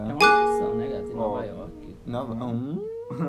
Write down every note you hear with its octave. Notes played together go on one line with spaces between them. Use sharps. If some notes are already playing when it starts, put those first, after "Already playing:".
A#3 G#4 G#5 D6 F#6